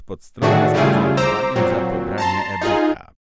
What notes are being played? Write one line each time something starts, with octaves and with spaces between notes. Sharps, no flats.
A2 D#3 A3 D4 F#4 G#4
C#3 G3 A3 E4 F4 G#4
C5 A#5 D6 E6
A#2 F#3 C4
A5 A#5 C6
D#4 F4 G#4